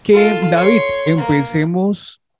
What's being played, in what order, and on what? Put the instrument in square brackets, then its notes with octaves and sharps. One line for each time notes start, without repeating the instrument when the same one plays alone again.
[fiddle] F4 A4
C#5 C6
A#3